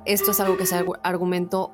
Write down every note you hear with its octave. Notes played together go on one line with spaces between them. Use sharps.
G4
F#4
F#4